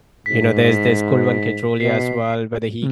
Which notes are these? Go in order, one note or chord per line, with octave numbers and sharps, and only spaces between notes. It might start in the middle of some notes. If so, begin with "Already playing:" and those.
G#2 B6
B2 C7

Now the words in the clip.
you know, there's there's Kulwant Khejroliya as well, whether he mm.